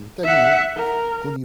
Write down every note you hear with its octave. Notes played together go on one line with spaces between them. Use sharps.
E5 F#5
A#4